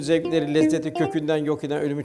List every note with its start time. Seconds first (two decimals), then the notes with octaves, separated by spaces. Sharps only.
0.25 F4
0.61 D#4
0.95 F4
1.04 G4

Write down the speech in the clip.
zevkleri, lezzeti kökünden yok eden ölümü